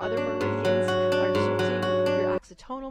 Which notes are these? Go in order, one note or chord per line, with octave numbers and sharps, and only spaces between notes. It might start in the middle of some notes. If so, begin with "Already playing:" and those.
Already playing: G#2 F#3 F#4
D4
G#2
F#3
F#4
D4
G#2
F#3
F#4
D4